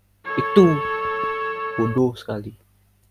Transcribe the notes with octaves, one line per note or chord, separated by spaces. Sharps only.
A4 C#5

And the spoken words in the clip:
itu bodoh sekali.